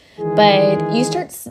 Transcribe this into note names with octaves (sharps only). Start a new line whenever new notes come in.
D#3 E3 G#3 G#4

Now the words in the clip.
But you start